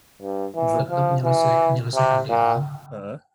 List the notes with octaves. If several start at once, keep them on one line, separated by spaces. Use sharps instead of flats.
G2
E3
F3
E3
C3
A#2